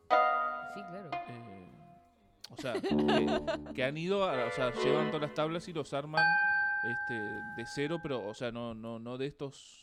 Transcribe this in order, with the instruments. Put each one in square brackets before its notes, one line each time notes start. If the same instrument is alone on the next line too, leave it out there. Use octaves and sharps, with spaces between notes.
[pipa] B3 D#5 F5
F4
[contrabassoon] D2
[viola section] A4 B4 D5 F5
A3 F#4 B4 D#5 B5 C6
[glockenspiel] G#5 G6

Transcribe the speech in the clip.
Sí, claro. Eh, o sea, que, que han ido, a- o sea, llevan todas las tablas y los arman este de cero, pero, o sea, no, no, no de estos.